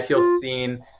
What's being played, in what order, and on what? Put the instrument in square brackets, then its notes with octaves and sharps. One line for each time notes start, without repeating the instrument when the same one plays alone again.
[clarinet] F4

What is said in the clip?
feel seen.